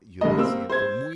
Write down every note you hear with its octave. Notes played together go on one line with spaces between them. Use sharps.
G1 D3 G3 G#3 A#3 D#5
A#3 C4 E6
C5 G#6